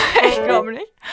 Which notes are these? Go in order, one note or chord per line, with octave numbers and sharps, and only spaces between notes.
B3
C#5
A3
D5
F#3 B4